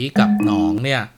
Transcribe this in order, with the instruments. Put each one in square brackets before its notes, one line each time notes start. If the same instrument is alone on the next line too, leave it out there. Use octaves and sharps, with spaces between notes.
[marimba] G#3
D#4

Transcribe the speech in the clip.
กับหนองเนี่ย